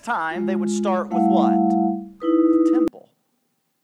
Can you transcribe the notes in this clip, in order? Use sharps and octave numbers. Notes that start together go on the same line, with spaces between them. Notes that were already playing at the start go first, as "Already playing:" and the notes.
G#3 F4
G3 A3 E4 F5 F#5
D#4 E4 B4 D#6